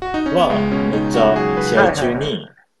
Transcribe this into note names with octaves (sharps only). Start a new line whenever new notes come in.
F#4
D#4
C#4
B3
C#2 G#3
B2 C#4
C#2 D#4
C#2 F#4
F#3 G#4
C#2 B4
G#1 C#5
G#1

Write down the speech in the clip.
は、めっちゃ試合中に、